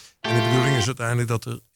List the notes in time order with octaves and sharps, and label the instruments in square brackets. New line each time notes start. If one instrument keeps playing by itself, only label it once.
[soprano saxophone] A3 [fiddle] F4 [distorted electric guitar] G4 G5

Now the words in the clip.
En de bedoeling is uiteindelijk dat er